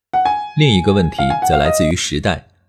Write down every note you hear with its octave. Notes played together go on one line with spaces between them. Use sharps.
F#5
G#5
F5
G#5
F#5
F5
D#5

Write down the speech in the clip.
：“另一个问题则来自于时代，